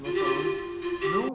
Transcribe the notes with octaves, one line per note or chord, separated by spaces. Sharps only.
F4
G4
F4
F4
G4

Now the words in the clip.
nós falamos não